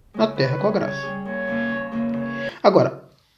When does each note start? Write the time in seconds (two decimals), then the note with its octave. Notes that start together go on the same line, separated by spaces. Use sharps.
0.14 C#3 G#3
0.36 C#3 B4
0.59 G3 C#4 G#4
0.80 C#3 C#5
1.03 G3 C#4 G#4
1.25 D#2 C#5
1.47 C#3 E3 A#3 C#4
1.69 D#2
1.91 C#3 E3 A#3 C#4
2.14 C#3 C#5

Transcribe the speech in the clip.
na terra com a graça. Agora,